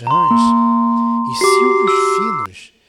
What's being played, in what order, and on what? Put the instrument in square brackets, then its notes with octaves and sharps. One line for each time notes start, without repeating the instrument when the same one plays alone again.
[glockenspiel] A#5 C6
[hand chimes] A#3
[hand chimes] F#4 G4 [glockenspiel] D6 C7
[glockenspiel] E6